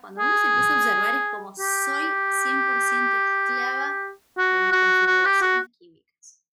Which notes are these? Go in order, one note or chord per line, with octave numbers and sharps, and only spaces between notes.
G#4
G4
F#4
F#4
F#4
G4
F#4